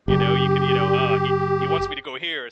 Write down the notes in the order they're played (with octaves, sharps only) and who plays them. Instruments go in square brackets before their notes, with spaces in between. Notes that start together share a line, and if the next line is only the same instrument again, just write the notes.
[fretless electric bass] F#1 [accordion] G4